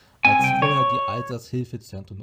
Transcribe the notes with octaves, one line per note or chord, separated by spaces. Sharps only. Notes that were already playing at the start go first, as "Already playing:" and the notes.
C4 G#5
C2
G5
C2
C#5